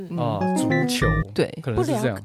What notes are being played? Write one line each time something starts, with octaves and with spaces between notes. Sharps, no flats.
F#3 G#5
C4 D#4
D#3 C4 F4 A6 B6
B3
A1 D#3 D6 A6 A#6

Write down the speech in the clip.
啊，足球对，可能是这样。